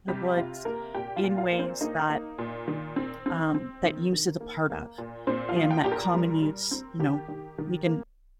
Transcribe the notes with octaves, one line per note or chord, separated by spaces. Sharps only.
C3 G3 G4
C3 F4
A#3 A#4
A#2 G4 G5
F4 F5
A#2
F4 F5
A#3
C4 C5
A#3 D#4 D#5
A#3
A#2
D#3
C4
C4
C4
D#3
D#3
A#3
A#3
A#2
A#2 C4 C5
F4 F5
F3
G5
A#5
A#2 G4 G5
A#4 A#5
G3
G3
C4
D#3 G4 G5
D#3
D#3
A#3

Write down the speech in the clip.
the woods in ways that um, that use is a part of, and that common use. You know, we can